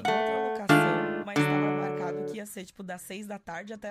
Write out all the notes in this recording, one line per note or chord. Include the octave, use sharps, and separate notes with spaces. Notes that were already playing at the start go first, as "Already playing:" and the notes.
A3 F#5
D#3 G#3 A3 D4 F4
D3 F#3